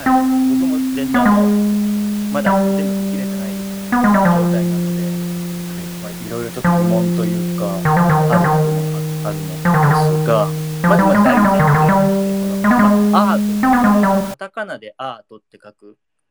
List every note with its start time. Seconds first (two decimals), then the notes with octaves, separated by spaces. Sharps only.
0.06 C4
1.14 B3
1.26 G#3
2.46 G3
3.92 B3
4.04 G#3
4.14 G3
4.25 F3
6.64 F3
7.85 D#3
7.97 F3
8.09 D#3
8.33 F3
8.44 D#3
9.65 F3
9.74 D#3
9.83 D3
9.91 D#3
10.84 F3
10.99 G3
11.15 G#3
11.26 C4
11.29 B3
11.37 G#3
11.44 G3
11.59 D#3
11.67 D3
11.74 D#3
11.89 G3
12.64 G#3
12.71 B3
12.79 G#3
13.63 C4
13.73 B3
13.84 G#3
14.03 G3